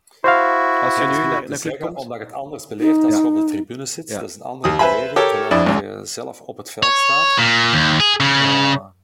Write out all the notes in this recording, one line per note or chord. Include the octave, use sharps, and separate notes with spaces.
E4 F#4 C5 F5
D#4
D#2 D#6
B4 C5 E5 G#5 B5
G4 A4 A#4 C#5
F2 D4 E4 D5
G#1 C#2
C#5
A#2
D#2
G#4
C#3